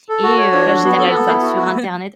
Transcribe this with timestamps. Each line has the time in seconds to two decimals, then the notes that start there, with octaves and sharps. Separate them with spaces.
0.09 A4
0.23 F#4
0.38 C#5
0.53 D4
0.68 F#4
0.84 B3
0.98 A4
1.12 B3
1.28 E4
1.42 F#4
1.56 F#4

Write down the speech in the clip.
et j'ai tapé en fait sur internet.